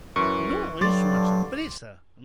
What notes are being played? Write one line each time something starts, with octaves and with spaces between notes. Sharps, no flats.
F#2 E3 C#6
G2 D3 F#3 C6 D6 A6